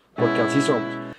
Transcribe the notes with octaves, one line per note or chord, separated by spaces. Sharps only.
B2 G#3 C#4 E4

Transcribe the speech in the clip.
Porque así somos.